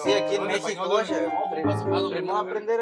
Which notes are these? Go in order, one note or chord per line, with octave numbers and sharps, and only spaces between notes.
D#3 C5 D#5 B5 D#7 F#7
D#4 E4
F5 G5 G#5
A1 G#2
G3 A#3 D4 F4
F#3